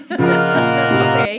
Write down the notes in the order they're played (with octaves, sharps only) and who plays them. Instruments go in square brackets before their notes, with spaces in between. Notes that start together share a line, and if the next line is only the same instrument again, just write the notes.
[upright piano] C#3 F3 [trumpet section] A#3 F4 A#4 D#5 F#5
[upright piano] A#2 C#3
A2 C3